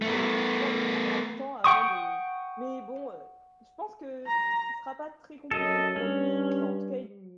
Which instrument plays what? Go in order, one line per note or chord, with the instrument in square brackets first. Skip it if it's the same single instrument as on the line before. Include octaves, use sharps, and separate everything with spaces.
[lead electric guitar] A3 B3
[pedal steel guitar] F#5 G5 C#6 D#6
[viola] A#5
[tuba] F#2 [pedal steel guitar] A4 D#5
[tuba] G2 [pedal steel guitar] C#4